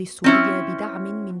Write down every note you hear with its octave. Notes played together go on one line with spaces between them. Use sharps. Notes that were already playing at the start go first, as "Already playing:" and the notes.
C4 C#4 E4